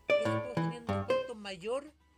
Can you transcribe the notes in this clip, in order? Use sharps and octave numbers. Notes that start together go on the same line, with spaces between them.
D5
A2
E3
G2
C5